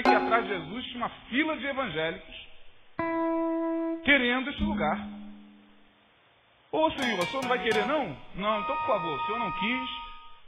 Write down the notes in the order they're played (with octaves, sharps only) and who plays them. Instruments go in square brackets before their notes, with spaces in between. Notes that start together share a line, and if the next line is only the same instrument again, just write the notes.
[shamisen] C4 F#4 G#5
[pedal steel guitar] E4
[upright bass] G#3 D4
[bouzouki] F#5 G#5
A#4
F#3
F#3 B4
[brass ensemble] A#5 [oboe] D#6